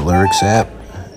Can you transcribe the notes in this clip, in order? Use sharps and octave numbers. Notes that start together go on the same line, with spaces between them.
G5
A5
G5